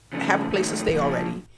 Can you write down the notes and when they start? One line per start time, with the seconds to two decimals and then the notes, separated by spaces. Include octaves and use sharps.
0.13 C#3 F3 A3 D4
0.53 G#2 D#3 F#3 A3
0.93 A#2 F3 A#3 D4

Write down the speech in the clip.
have a place to stay already.